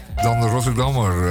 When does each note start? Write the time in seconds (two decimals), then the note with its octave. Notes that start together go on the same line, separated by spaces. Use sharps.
0.17 F5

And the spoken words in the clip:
dan de Rotterdammer